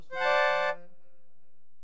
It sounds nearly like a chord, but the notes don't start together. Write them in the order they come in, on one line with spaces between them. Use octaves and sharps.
C5 F#5 A5 D5